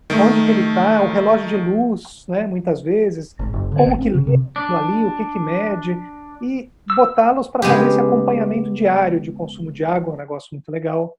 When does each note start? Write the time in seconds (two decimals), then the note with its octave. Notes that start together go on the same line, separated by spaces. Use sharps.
0.10 D#3 A3
3.39 G#1
3.54 F#1
3.72 D3
3.86 G#1
3.98 C4
4.15 C#3
4.27 C3
4.56 D4
6.90 E6
7.62 C#3 G#3 B3 G4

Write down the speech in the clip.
onde que ele está? O relógio de luz, né? Muitas vezes, como é. que lê ali, o que que mede e botá-los para fazer esse acompanhamento diário de consumo de água, um negócio muito legal,